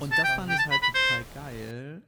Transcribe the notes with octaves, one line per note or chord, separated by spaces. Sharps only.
A5
G5
G5
A5
B5
B5
C5